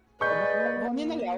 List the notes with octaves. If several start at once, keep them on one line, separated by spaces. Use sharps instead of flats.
G#3 B4 D5 C#6 G6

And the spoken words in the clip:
O- Poniéndole a.